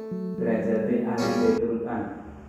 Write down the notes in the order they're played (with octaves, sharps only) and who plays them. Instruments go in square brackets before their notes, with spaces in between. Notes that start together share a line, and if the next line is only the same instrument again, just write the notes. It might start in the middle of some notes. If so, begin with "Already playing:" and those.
Already playing: [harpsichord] A3
[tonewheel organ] F#3
F#3
G3
A3
[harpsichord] C#3 G3 C#4 [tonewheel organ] B3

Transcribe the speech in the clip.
derajate ahli baitul ridwan